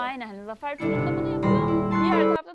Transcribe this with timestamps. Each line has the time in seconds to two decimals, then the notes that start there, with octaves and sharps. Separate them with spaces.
0.78 G1 D4 E4 C#7
0.95 C3 B3
1.42 D#1 G3 B5 C6 A#6
1.68 E4
1.91 A5 C6 C#6 F#6 A6
2.11 G#4 A4 C5 D5 B5 E6